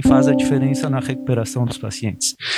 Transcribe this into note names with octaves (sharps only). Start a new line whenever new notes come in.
C4 D4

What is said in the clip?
faz a diferença na recuperação dos pacientes.